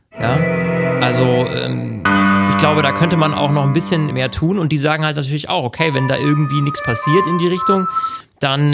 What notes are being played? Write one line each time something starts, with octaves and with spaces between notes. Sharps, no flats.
F2 C3 D#3 A#4 B4 E5
G2 D#6 F#6
B5
D5
D#6
D5
C6
E6